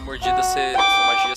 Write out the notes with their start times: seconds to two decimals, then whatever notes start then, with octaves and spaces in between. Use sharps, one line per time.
0.22 F#4
0.74 G5 D6